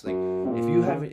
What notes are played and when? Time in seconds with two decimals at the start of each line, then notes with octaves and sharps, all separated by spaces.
0.06 F#2
0.45 C3
0.50 A#2
0.87 C#3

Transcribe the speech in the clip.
like if you haven't